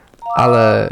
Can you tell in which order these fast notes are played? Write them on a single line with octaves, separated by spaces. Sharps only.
A#5 F5 D6 E6 E5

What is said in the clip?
ale